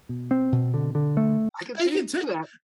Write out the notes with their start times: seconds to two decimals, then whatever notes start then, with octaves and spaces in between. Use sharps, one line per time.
0.09 B2
0.31 C4
0.52 B2
0.74 D3
0.95 D3
1.17 A3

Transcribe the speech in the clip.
I can see that.